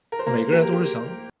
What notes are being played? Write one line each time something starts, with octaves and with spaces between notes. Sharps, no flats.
A#4
C5
A#3 A#4
G4
A#4
G4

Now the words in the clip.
每个人都是想